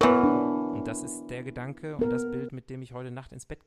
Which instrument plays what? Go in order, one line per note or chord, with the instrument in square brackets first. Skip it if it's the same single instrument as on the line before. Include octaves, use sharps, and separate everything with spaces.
[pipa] E3 F#3 [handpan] B3 A#4
[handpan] D4
B3 A#4